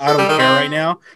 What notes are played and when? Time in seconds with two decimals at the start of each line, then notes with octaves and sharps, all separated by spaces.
0.08 A4
0.18 G3
0.29 D#3
0.39 C4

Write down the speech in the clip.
"I don't care right now,"